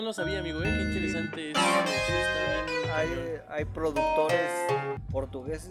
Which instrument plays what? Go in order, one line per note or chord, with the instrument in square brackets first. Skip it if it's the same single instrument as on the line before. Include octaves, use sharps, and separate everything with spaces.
[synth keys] D#4 [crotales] F#6
[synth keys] D#2 G#2 D#3 [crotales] A6 C7 E7
[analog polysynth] F3 G3 C4 C#4 D5
C5 D#5 G#5
B4
[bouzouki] D#4
F3
C#3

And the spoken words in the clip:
lo sabía, amigo, ¿eh? Qué interesante es, está bien. Hay, productores portugueses